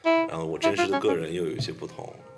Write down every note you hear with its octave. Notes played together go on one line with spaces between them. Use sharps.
E4
E4
F4
C#4
C#4